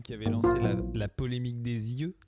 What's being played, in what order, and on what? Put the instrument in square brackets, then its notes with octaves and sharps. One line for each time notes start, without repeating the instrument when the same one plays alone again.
[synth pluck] A1
G#2 D#3 F#3 A#3
[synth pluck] A#1 [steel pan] F4
[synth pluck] A#2 F#3 B3 E4
A#1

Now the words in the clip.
qui avait lancé la, la polémique des yeux.